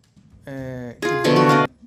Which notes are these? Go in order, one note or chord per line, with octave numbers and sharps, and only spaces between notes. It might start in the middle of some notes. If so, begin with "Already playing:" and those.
F4 G#4
B2 D3 F3 A3
F#4
D5 D#5 F5